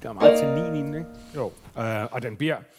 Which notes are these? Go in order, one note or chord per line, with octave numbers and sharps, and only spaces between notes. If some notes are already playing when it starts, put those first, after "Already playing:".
A#3 D#4 A#4 D5